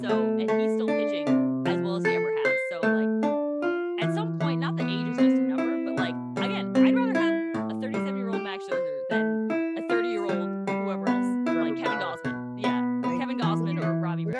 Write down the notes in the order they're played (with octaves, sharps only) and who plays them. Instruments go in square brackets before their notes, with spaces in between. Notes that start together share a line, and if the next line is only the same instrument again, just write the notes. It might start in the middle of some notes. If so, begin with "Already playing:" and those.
Already playing: [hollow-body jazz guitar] B2
A3
A3
D4
C3
F3
A4
C5
A3
D4
F4
E3
E3
B3
C4
E4
B2
G3
C4
E4
A2
G3
G4
C5
A3
E4
F4
G3
G3
B3
E4
B4
B2
B3
B3
E3
E3